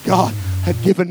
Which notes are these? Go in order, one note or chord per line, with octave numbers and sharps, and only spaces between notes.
A#2
G#2
F#2
A#2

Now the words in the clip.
God had given